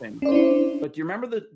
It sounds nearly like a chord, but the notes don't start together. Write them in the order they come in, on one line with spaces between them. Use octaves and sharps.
C#4 D5 C5 E4 D4